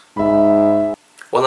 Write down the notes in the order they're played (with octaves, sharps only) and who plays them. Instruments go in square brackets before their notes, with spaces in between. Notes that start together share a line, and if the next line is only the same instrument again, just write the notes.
[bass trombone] G#2 [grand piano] E5 B5